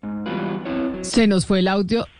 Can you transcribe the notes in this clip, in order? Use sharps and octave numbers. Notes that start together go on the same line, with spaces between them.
G#2
E3 F#3 G3 B3 F4 B4
C4 E4 C#5
F#3